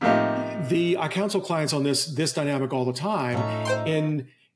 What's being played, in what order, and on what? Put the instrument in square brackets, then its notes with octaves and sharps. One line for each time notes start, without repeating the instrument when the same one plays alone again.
[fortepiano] A2 C3 F3 A#3 D#4 G4
[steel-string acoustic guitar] A2 E5 [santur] C#4 F4 A4 [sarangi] D#4
[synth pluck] C5 G5 C6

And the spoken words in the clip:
the I counsel clients on this this dynamic all the time. In